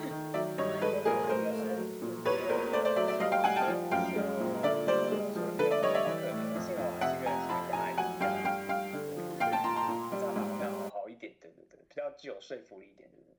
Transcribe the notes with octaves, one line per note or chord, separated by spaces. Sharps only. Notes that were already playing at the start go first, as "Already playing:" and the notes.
Already playing: D#3 A3
D#3
F#3 D5 E5
G2 C#5 D#5
G#3 A4 B4
A#2 G#4 A#4
A2 A#4 C5
A3
F#3
A#2
E2 B4 C#5
E2 A#4 C5
A3 C5 D5
C5 D5
F#3 D5 E5
D5 E5
G3 D#5 F5
F5 G5
G3 F#5 G#5
G5 A5
F3
F#2 F5 G5
G#3
A#2
D3 D5 E5
G3 C5 D5
G#3
F3
D3 A4 B4
D5 E5
G3 C#5 D#5
D5 E5
E3
A2
F2
F2
C3 E5 F#5
C3 G#5 A#5
F2 A5 B5
F2 G#5 A#5
F#3 F#5 G#5
G2 F5 G5
G2 F5 G5
G2 F5 G5
D3
F3
A#2 F5 G5
G5 A5
A#2 A#5 C6
A#5 C6
A#2
G3
G#2
G3